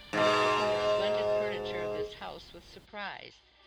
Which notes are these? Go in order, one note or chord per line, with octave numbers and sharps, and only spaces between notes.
G#2 B2